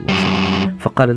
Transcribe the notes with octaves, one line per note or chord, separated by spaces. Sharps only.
F#2 G3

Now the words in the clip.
الله عليه وسلم فقال